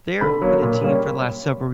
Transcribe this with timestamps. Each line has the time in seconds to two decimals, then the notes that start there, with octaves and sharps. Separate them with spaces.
0.21 D3 B5
0.41 F#3 A#3 C#4
0.62 A#2
0.82 G3 A#3 C#4